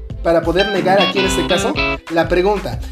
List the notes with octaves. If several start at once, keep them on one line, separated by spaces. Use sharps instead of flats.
G5
D2
F#2 C#5
C3 B4
G3
C#3 E4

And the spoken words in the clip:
para poder negar aquí en este caso la pregunta.